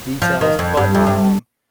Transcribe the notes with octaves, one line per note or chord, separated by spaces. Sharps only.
F3
D#3
F2
G2
F2
G2